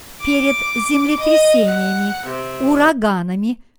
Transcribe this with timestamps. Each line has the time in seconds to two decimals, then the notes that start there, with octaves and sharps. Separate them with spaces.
0.20 D6
1.18 D#5
1.66 F#5
2.26 C3